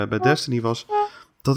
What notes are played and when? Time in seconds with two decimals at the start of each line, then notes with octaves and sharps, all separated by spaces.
0.21 F#4
0.91 G#4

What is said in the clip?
uh, bij Destiny was, dat